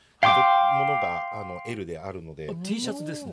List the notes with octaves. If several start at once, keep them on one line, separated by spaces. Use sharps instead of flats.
F5 G5 C6 D6